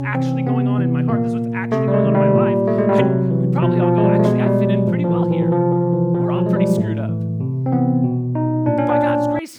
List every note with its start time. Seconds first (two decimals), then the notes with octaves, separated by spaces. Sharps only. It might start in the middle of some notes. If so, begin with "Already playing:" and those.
Already playing: C3 C#4
0.15 E3 C4
0.47 C3 B3
0.78 E3
1.09 A#2 A#3
1.72 C3 A3
1.88 G3
1.94 G#3
2.04 D#3
2.15 G3
2.35 A#2
2.67 A3
2.78 G#3
2.89 G3
2.98 C3 F#3
3.31 E3
3.62 B2 F3
3.82 F3
3.98 G#3
4.03 G3
4.20 A3
4.25 B2 G#3
4.46 G3
4.67 F#3
4.88 A#2 F3
5.04 F3
5.08 E3
5.31 E3
5.42 E3
5.51 C3 F3
5.72 F3
5.82 E3
5.93 E3
6.14 B2 F3
6.36 F#3
6.46 G#3
6.56 G3
6.77 A2 A3
7.09 E3
7.40 C3
7.66 C4
7.72 E3 B3
8.04 B2
8.35 D#4
8.66 A#2 D4
8.78 C#4
8.90 D4